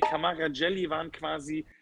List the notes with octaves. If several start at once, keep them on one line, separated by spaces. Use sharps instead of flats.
D#5 A5 A#5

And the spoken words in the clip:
Camagra Jelly waren quasi